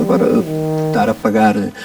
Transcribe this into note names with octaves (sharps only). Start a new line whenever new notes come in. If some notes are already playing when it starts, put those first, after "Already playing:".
Already playing: G3
D#3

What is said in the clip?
Agora, estar a pagar